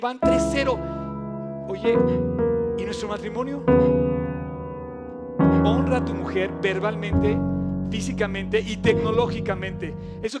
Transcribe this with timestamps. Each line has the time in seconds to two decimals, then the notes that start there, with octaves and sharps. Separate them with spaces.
0.22 C#2 C#3 E3 E4
1.84 A#3
1.95 E2 C#3 F#3 B3
2.39 A#3
3.68 D#2 C#3 F#3 B3
5.39 E2 D#3 F#3 C#4
7.11 F#1 F#2 C#3 C#4
8.84 G#1 F#2 E3 A#3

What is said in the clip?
van 3-0. Oye, ¿y nuestro matrimonio? Honra a tu mujer verbalmente, físicamente y tecnológicamente. Eso